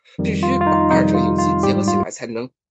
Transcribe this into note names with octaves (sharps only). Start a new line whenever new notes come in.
F2 D#3 G3
F4
F4
D#4
F2 C3 D#3 G3 D#4
F4
F4
G#2 G3 G4
F4